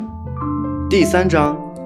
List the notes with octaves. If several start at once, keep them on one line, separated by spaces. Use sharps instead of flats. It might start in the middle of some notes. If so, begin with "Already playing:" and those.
Already playing: A3 A5 D6
E2
C3
D6
D4 C6 E6
A3
E2
G3
E2
D3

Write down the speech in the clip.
第三章，